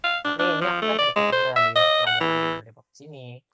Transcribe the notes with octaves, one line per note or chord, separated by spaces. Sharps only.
F5
D4
D4
F3
A3
D5
G#3
C5
E5
D#5
F#5
E3